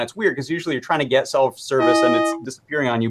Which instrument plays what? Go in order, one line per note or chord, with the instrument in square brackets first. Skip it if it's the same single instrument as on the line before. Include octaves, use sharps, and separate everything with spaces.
[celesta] E4 G#5 [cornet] D#5